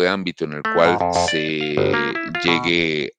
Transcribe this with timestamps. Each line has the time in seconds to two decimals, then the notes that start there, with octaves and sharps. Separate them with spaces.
0.65 A3
0.85 G#2
1.01 F2
1.16 F2
1.28 D5
1.61 F5
1.77 G1
1.93 A#3
2.15 E4
2.35 F4
2.48 B2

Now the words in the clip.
de ámbito en el cual se llegue